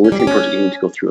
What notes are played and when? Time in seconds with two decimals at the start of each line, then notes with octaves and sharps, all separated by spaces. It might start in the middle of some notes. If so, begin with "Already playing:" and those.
0.04 C#4
0.12 G3
0.20 G4
0.27 C#4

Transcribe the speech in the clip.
lithium project, you need to go through